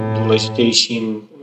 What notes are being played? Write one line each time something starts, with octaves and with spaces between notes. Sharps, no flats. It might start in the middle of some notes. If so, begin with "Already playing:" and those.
Already playing: A2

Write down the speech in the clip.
důležitějším,